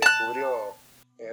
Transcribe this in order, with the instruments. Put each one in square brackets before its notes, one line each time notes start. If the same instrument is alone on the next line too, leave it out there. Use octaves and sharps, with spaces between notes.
[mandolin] A5 F#6